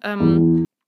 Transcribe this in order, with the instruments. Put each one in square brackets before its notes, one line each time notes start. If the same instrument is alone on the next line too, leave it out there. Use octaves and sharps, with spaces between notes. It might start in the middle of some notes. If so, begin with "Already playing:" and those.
[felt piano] E2